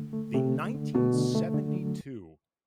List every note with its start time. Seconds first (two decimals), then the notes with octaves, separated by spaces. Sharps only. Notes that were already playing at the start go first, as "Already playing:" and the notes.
Already playing: D3 A3
0.13 A3
0.34 C3 A3
0.54 D3
0.74 D3
0.93 B2 A3
1.13 D3
1.35 A3
1.54 D3
1.74 F#3